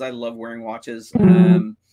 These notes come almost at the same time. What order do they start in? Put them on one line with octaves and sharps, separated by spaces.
B3 G#3 F#3 F3